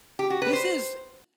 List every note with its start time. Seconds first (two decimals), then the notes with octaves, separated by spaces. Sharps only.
0.19 G4
0.30 F#4
0.42 B4
0.53 C5